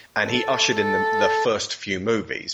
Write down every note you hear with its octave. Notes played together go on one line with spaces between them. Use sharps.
A4
A4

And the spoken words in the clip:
And he ushered in the, the first few movies.